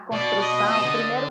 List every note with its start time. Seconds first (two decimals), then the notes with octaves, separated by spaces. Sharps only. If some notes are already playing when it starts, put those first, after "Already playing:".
0.12 B2 D5
0.42 D#5
0.66 A#2
0.71 B2
0.84 D3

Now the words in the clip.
construção. Primeiro